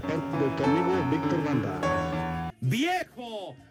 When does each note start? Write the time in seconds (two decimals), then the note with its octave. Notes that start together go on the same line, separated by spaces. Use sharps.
0.03 F#2
0.33 E3
0.63 F#2 A4
0.93 F#2
1.23 D3
1.53 D3
1.83 E2 C#5
2.12 E2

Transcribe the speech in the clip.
par de tu amigo Víctor Banda. ¡Viejo!